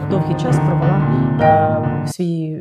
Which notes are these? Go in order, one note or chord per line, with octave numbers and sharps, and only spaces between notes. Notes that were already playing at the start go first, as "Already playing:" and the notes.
Already playing: G#2 D3 C5
D#3
F3
D3
D#3
D3
A#2
C3
G#2 A#4 D#5 G5
A#2
D3